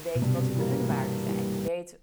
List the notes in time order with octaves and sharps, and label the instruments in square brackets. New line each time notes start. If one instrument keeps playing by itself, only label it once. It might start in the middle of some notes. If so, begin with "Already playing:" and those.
[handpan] B2
[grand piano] G2 [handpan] C3
[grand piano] E3 G3 A#3
G2
E3 G3 A#3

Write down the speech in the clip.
weet wat hun waarden zijn. Weet